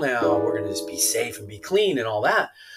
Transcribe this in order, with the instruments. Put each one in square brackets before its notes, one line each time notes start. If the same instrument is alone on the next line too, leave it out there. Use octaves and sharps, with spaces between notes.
[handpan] D#4 E4 G#4 B4 D5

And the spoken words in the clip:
now. We're gonna just be safe and be clean and all that.